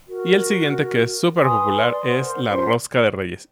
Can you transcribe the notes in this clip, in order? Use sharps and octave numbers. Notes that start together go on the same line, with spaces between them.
F#4 A#4
B4 G#5 C6 D#6
D5 C6
A#4 C5 F#5 C6
C#4 F4 C5 C6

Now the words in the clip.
Y el siguiente que es súper popular es la rosca de reyes.